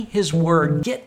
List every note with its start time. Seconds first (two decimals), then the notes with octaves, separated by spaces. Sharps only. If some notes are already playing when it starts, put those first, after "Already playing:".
0.33 E3
0.63 D3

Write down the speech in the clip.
His Word. Get